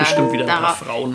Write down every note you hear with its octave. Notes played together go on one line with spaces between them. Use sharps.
D5
E4
A#4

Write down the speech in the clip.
bestimmt wieder darauf, ein paar Frauen.